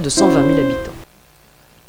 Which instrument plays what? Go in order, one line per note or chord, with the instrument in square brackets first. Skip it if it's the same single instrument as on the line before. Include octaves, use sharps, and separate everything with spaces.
[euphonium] C#4 [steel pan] E4 F#4 [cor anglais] C5